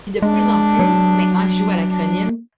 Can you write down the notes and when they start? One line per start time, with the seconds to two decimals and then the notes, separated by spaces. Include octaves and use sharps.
0.22 G#3 D4
0.79 F#3
1.37 D4
1.94 D4